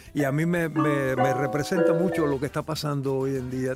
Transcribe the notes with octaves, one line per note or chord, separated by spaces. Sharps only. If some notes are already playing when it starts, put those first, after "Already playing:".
D#5
D#4 D5 A#5 C#6 D6
F#4 C5 D#5 F#5 C#6
E4 F4 B4 C5 D5
E5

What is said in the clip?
Y a mí me, me- me representa mucho lo que está pasando hoy en día.